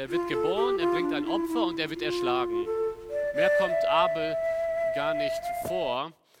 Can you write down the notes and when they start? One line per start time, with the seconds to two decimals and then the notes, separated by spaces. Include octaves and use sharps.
0.09 F4
0.32 A4
0.56 G4
0.79 F4
1.01 D4
1.25 E4
1.49 E4
1.94 F4
2.65 A4
3.10 D5
3.35 D5
3.68 E5
5.42 F5
5.66 E5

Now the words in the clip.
Er wird geboren, er bringt ein Opfer und er wird erschlagen. Mehr kommt Abel gar nicht vor.